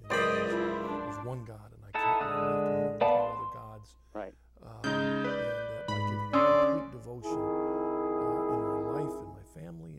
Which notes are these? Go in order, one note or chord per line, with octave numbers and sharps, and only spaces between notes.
C#2 F#2 G#4 C5 D5 D#5 B5
F3 E4
D4
D#4 E4 A4 F#5 A5
D3 G#3 D#6 E6 F#6
B3 B4 D5 F5 A5
C6
C#3 G#3 D#4 G6
B4 D5
G#2 B5
D3 C#4 D5 C6 D#6 E6
F2 D#3 E4 G#4